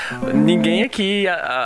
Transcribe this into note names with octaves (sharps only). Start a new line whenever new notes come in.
B2
C4
A3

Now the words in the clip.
ninguém aqui,